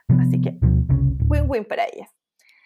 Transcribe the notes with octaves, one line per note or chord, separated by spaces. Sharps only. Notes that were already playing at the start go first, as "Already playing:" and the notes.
C3 F3 A3 B3
D2 B2 F3
F1 C2 C#3
D1